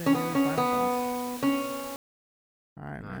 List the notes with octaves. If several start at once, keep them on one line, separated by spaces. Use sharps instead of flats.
C#4
B3
C#4
B3
C#4